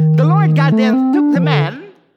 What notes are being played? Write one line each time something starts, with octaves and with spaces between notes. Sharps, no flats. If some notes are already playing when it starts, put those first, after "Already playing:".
Already playing: D#3
A3
C4
D4
F3
D#3
D3